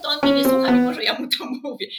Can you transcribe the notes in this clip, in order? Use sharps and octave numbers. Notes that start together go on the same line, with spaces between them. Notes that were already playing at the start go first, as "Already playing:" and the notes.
C#4
C4
B3